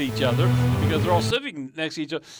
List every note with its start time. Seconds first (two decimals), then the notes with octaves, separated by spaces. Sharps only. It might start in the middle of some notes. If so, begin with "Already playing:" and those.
0.08 A2
0.25 B2
0.71 G2
0.81 A2
0.87 G#2
1.03 A2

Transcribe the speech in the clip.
each other Oh, because they're all sitting next to each other,